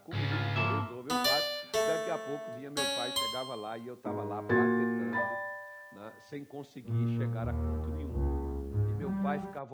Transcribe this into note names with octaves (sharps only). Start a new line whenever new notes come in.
C#2 G#2 C#3
C2 F4
F3 A#3 E5
B3
D5
A3
C#4
C6
G#2
A#2 F#4 G#6 A6
D5 G5 B5 A6
A#2
D#2
C#2
G#2
G3